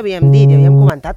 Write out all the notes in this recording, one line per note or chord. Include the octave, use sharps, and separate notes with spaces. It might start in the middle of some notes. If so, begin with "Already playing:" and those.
C#3